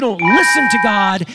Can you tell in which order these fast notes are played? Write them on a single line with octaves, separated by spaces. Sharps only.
D7 G#5 B5 A#6 G6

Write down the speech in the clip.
don't listen to God